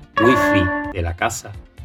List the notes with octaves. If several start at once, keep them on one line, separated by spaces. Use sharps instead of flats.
C#5
E4
D4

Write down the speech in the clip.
Wi-Fi de la casa,